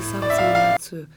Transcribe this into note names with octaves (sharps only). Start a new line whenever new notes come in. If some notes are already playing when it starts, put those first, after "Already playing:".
Already playing: A2
D5
E5
F5
F5